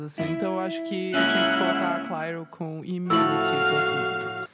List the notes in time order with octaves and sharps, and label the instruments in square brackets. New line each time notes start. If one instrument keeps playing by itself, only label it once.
[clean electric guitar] E4 E5
[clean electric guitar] C#3 G#3 [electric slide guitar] A#3 C#4 [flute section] E4 F#4 [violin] F#6
[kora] A2 F3 A3 [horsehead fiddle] F#4 F5 [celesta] E6 F#7